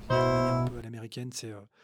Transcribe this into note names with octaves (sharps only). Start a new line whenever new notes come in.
B2 E4 C5